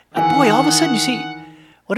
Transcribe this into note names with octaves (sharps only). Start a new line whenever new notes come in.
D#3 E3 F#5 G#5